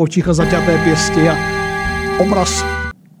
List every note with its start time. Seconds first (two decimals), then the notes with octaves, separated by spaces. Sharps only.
0.23 C#2
0.40 D1 G2 E3 G#3 G4 G#5 C7
1.85 D#2 A3
2.57 B4